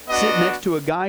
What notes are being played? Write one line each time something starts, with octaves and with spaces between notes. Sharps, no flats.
B3 D4 F#4 D#5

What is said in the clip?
sit next to a guy